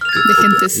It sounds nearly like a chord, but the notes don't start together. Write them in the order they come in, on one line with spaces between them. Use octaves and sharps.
F6 F7 A6 G#6 E6